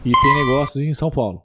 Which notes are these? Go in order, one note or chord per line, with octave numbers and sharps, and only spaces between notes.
C6
B5
D6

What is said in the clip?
E tem negócios em São Paulo.